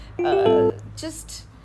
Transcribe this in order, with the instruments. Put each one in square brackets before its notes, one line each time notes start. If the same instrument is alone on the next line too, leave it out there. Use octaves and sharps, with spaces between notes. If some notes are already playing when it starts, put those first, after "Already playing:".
[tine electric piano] F4
G4
A2 G3 C4 F4 A4